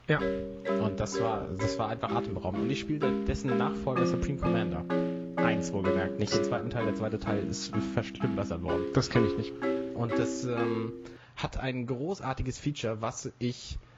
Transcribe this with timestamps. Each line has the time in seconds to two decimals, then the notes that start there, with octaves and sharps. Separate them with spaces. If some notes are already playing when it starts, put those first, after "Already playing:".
0.18 G3 C#4 G4 A#4 C#5
0.65 G3 C#4 G4 A#4 C#5
1.12 C#4 G4 A#4 C#5
1.60 C#4 G4 A#4 C#5
2.07 G#3 E4 G4
2.54 G#3 E4 G4
3.01 G#3 C#4 G4 A#4
3.48 G#3 C#4 G4 A#4
3.96 F3 C4 F4 C5
4.43 F3 C4 F4 C5
4.90 F3 C4 E4 G#4 C#5
5.37 F3 C4 E4 G#4 C#5
5.84 G3 C#4 F4 G#4 C#5
6.31 G3 C#4 F4 G#4 C#5
6.79 G3 C#4 E4 A#4
7.26 G3 C#4 E4 A#4
7.73 G3 C4 E4
8.20 G3 C4 E4
8.68 C#4 F4 G#4 C5
9.15 C#4 F4 G#4 C5
9.62 C4 E4 G4 C#5
10.09 C4 E4 G4 C#5
10.57 C4 F4 A#4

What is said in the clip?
ja. Und das war, das war einfach atemberaubend. Und ich spiele dessen Nachfolger Supreme Commander. Eins wohlgemerkt, nicht den zweiten Teil. Der zweite Teil ist verschlimmbessert worden. Das kenne ich nicht. Und das ähm, hat ein großartiges Feature, was ich